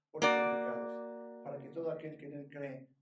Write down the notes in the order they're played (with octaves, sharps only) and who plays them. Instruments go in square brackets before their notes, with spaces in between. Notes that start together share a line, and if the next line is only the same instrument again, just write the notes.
[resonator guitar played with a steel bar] A#3 F#4 D5